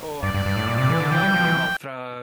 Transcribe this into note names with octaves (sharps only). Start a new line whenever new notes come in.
G2 D5
G2
G2
A2
A#2 D5
C3
E3
D3
E3 G5
G3
F3
E3